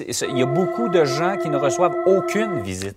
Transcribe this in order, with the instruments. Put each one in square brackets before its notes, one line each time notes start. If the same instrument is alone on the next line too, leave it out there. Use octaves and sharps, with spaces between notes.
[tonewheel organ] F4 E5